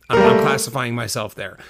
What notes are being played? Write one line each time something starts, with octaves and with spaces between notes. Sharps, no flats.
G3 A3 A#3 A#4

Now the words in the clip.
I'm, I'm classifying myself there.